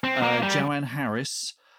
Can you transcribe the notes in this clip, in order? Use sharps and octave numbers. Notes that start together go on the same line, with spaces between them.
C4
A#3
G3